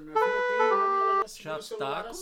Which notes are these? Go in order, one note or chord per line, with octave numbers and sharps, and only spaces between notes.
A4
B4
A4
G4